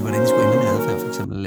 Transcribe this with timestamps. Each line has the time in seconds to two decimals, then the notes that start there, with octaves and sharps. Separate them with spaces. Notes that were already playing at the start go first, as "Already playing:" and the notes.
Already playing: D#3 F#3 A#3 C#4
0.11 C5
0.78 A#4